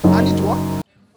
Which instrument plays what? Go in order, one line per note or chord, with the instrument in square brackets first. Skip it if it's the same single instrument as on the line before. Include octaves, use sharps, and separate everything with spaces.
[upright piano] F#1 F#2 F#3 D#4